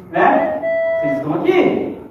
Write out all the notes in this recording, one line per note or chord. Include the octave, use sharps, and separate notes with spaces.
F#4
D#5
E5
D#5
E5